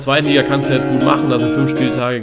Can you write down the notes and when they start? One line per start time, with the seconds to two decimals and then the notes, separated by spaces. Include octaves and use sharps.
0.24 C#3 F#3 D#4 F#4
0.63 C#3 F#3 D#4 F#4
1.00 A#3 D#4 A#4
1.39 A#3 D#4 A#4
1.76 F#3 D#4 A#4 C#5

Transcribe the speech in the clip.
zweiten Liga kannst du jetzt gut machen. Da sind fünf Spieltage